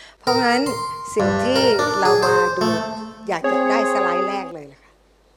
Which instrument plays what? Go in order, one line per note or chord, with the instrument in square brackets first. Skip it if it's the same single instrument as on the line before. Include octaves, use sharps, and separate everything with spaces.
[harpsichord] A#4
C6
G2
A#4
D4
G#4
C5
A3
[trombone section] C4 [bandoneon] G#4 [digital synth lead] C#5